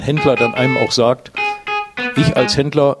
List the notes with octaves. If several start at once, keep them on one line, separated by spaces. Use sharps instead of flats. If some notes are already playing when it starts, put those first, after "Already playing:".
G#4
G#4
A4
G#4
G#4
B3
A3
G#3